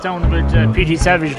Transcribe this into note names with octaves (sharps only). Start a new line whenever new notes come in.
C#2
A2
D#3
C#3